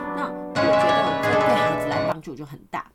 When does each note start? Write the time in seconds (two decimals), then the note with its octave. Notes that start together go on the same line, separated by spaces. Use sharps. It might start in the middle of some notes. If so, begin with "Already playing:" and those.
Already playing: F#3 B3 D4
0.55 C#3 G#3 C#4 F#5
0.73 E5
0.80 D5
0.89 C#5
1.06 B4
1.23 B2 G#3 D4 G#4
1.33 A4
1.41 B4
1.50 D5
1.58 E5
1.92 C#3 E3 G#3 F#5